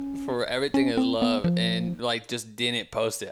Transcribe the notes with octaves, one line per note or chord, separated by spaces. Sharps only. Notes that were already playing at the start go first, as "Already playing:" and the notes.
Already playing: C#4
C#4
C4
B3
F3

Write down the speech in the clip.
for Everything Is Love and like just didn't post it.